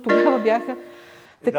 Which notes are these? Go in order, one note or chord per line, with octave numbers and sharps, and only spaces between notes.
D4 F4 A#4 D5 D#5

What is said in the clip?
тогава бяха така.